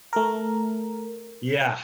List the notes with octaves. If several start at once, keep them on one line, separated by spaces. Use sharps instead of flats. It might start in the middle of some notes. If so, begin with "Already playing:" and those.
A3 A#4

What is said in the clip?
Yeah.